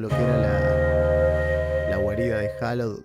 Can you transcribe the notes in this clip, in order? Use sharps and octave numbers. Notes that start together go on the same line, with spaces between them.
D#2 C#3 C5 D#5 D#6